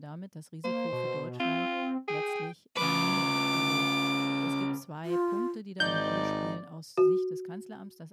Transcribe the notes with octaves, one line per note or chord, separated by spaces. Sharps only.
A#3 C5
B2
C4 F4
G#4 G5
C#3 B4 D6
F4
G#1 D#4 D5 G6
F#4